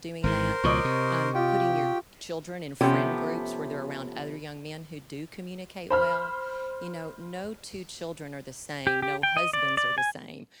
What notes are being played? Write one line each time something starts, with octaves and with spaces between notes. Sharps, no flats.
G#1 G#2 E3 A#4 C5
C#2 B2 F3 C#5 D#5 D6
C3
F4 G4 G5
C3 F3 A3 B3 C#4 G4
C5 B5 F6
G4
G4
G5
D#5
D5
D5
G#5